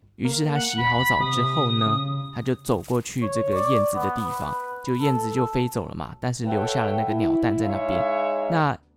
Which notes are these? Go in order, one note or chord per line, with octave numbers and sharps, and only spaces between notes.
A#3
F#5
D#1 B5
C3 D#6
C#3
C#5
D5
B3
B4
A4
A4 B4 C#5 E5 F#5 G5
E4
G#3 D#4 C#5 E5 F5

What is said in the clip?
于是他洗好澡之后呢，他就走过去这个燕子的地方，就燕子就飞走了嘛，但是留下了那个鸟蛋在那边。那